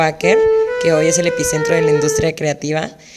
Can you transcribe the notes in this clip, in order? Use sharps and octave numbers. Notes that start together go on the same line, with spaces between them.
A4
B4
C5
B4
A#4
A4
A#4
A4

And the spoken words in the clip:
Aker, que hoy es el epicentro de la industria creativa,